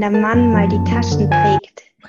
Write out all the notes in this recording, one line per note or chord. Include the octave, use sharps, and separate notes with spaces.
A#3 A5
F#2
F3
F#2
A#3
D3
F3 G#5